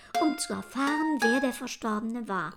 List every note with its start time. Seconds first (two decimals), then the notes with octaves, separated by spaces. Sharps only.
0.15 F5
0.87 A#5
1.22 G#5